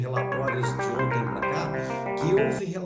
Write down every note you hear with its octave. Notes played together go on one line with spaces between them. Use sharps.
G3 C#5
C2 C#5
A#2 C5
C2 A#4
G3 G4
C2 C5
A#2 A#4
C2
G3 C5
C2
C3
A#3
G3
C2
C3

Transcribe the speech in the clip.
relatórios de ontem para cá que houve,